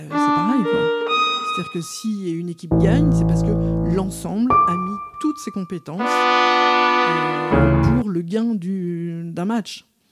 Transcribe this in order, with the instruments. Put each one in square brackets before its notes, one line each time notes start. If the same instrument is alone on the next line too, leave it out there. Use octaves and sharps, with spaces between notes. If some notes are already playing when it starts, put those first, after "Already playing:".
[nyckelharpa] D4
A#4
D#6
[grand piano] A1
D6
[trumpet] B3 [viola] D4 F4
[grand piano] D2 C#3 E3